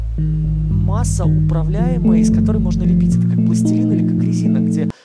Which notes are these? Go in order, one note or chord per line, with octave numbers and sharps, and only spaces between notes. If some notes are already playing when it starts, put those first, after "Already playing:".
Already playing: A1
D#3
A1
G2
A1
D#3
G1
F3
A3
G2
G1
F3
A#2
A3
D#4
F3
A#2
A3